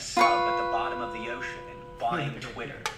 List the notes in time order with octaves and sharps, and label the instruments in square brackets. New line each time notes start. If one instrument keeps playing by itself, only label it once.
[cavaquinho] F4 B4 C#6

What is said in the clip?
sub at the bottom of the ocean and buying Twitter.